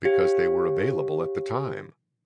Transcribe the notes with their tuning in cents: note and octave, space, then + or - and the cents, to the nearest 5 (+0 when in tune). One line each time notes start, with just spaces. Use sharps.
G4 +0 C#5 -30 F5 +0